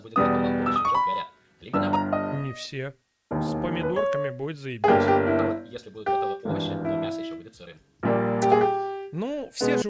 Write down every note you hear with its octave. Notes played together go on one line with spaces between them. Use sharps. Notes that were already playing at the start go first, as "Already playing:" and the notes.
E2 B2 G3 B3 D#6
E6
D#6
C#6
B5
G1 G2 G3 E6
A#5
D#5
E1 D#2 D#3
B4
C#5
G#4
G1 G2 G3 A#3 G4
G4
E4
G4
G#1 G2 E3
E4
A#1 A#2 G3 A#3
G4
G#4
G4
B2 G#3 B3